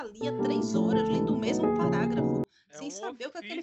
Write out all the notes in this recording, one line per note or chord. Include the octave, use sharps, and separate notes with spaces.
B2 A4
G3 A#3 D4
A2
F3 A3 C#4 E4
D2 A4
C3 E3 G#3
A2
F#3 B3 D#4
D#2 G#4
C#3 F3
D#2
C#3 F#3 B3 D#4